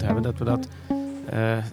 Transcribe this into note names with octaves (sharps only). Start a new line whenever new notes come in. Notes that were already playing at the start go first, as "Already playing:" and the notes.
Already playing: F2 C#3
A3
C4
C#4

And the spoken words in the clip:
hebben, dat we dat eh,